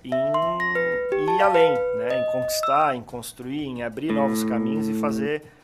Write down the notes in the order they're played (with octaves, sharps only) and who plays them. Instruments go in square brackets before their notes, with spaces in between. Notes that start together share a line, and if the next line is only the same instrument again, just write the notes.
[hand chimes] E5
C6
A#6
B4
G4
A5
F5
B4
D#5
E6
[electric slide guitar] A2